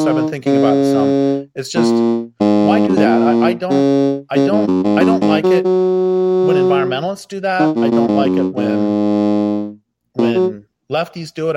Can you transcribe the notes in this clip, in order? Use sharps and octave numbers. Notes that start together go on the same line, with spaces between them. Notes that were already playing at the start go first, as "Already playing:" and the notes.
Already playing: D#3
C#3
A#2
G#2
F#2
G#2
A#2
C#3
C#3
G#2
F#2
G#2
F#2
G#2
F#3
F#3
D#3
A#2
A#2
G#2
F#2
G#2
A#2
F#3